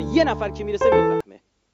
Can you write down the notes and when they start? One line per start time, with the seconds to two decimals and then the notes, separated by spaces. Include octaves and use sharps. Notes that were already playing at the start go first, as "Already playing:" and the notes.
Already playing: D2 D3
0.81 C5
0.92 E3 A4